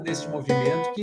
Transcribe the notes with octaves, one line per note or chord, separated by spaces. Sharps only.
D2
B3
B3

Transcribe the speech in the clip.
deste movimento que